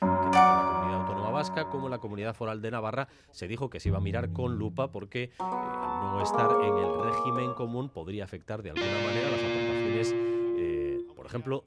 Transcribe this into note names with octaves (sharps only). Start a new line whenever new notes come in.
F#2
D5 F#5 D6
F#2 E3
F#3
B3
A5
G#3
A#3
C#5
G#5
D6
C#5
F4 D5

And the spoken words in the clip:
que tanto la comunidad autónoma vasca como la comunidad foral de Navarra se dijo que se iba a mirar con lupa porque eh, al no estar en el régimen común podría afectar de alguna manera las aportaciones, eh, por ejemplo,